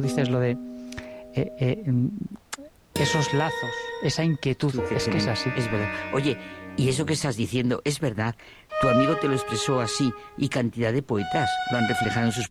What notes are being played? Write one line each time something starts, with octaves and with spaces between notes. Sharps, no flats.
B3 G4 D#5
A#4 B4 A#6
F#2 D4 D#4 A#4
D#5
G#4
F#5